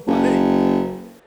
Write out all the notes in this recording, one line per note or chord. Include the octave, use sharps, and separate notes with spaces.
F#1